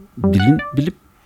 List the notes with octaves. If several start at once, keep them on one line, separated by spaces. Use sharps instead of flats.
G3
F#5
D5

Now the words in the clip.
дилин билип